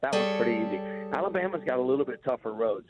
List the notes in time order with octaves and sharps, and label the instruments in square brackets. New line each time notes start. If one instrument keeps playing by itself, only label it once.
[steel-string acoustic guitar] G3 G#4 A4 C#5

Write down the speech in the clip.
That one's pretty easy. Alabama's got a little bit tougher road.